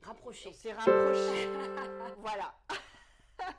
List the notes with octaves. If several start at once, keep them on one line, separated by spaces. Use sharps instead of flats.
G3 A4 C5